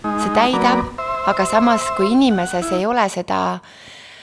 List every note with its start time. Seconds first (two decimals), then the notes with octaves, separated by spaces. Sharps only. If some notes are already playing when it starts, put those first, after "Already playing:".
0.04 G#3 D#4
0.53 F#3 A#3 B3 D5
0.98 C5 E5
2.31 F#5
2.62 E4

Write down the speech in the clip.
see täidab, aga samas, kui inimeses ei ole seda,